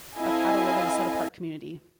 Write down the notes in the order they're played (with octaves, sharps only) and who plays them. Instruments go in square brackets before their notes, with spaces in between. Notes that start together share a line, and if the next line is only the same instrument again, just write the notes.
[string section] C4 E4 A4 D#5 F5 G#5